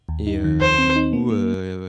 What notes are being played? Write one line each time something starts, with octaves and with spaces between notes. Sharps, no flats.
D#2
D#4
D#3
D#2 C5
C4
D#4
A#3
A#3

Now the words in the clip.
Et euh, du coup,